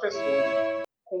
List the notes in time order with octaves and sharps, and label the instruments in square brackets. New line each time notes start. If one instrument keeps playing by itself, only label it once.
[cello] E4 C#5